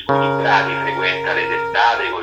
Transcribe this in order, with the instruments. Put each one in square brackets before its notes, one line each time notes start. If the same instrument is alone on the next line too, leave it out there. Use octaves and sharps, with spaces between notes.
[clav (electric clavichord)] C#3 [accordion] A#4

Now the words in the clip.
squilibrati frequenta le testate con